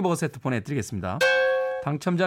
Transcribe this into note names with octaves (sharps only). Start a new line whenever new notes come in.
C5 F#5 G#5 C#6